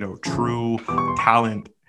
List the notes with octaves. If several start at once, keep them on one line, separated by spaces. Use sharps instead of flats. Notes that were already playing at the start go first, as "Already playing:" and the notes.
D2 C#3 F3
E2 B2 G3 D6
C#6
C6
C#6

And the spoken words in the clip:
know true talent